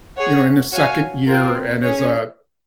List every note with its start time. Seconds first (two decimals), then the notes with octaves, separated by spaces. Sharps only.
0.17 G#4 C#5 F#5
0.72 F#4 C#5 F5 G#5
1.27 C4 F4 A#4
1.83 C#4 G#4 C#5